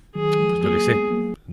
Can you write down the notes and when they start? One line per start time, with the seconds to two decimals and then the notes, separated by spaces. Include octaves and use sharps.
0.15 D#3 F#3 G#4
0.39 F3 G#3
0.62 F#3 A#3 G#4
0.87 G#3 B3
1.11 F#3 A#3